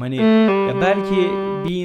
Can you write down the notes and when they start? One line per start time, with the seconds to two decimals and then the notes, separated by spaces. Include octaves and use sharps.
0.19 A3
0.48 G3
0.77 G3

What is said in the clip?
hani ya belki bir